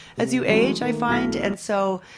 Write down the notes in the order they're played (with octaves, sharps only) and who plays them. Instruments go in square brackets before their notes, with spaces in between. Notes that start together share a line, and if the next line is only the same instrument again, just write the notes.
[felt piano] C3
E3 F#3 G#3 A3 C#4 F#4
D#3 A3 A#3
B1 A3 E4 F6 A#6 B6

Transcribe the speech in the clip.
as you age, I find. And so